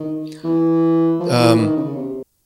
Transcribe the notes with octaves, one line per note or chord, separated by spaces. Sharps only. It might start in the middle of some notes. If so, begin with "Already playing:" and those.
Already playing: D#3
E3
F3
E3
D#3
C#3
C3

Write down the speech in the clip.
Ähm,